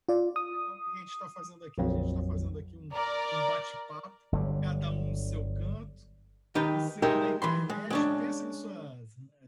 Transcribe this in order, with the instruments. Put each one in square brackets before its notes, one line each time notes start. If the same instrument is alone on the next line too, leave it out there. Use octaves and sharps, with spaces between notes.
[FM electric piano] F4 D5
D#6
[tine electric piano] A#1 F2 F#3
[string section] A#4 D5
[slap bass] G1 D3 F#3 G3
[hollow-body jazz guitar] D#3 D#4 G4 B4
G#3 D#4 G4 A#4 E5
E3 B5 C6
G#3
G#3 C#4 D4